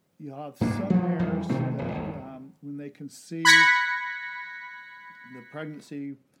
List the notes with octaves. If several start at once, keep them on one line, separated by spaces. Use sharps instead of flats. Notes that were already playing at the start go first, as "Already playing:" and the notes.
G#2 A#3 C#4 D4
F3 F#3
F2 E3 G3
B2 D#3 A3 C4
D#1 F2
G1 D#2
B5 F#6 G#6 A#6 B6 C#7